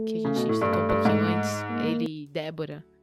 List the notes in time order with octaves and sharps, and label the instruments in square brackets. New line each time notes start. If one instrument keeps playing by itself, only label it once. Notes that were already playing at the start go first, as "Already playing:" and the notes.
Already playing: [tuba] A3
[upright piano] C#3
B2
A2
G2
G2
G2
G#2
[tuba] A#3